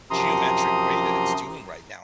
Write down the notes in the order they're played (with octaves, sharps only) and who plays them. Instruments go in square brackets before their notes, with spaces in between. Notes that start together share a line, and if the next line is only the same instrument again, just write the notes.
[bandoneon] F#2 C3 F3 A#5 C6 D#6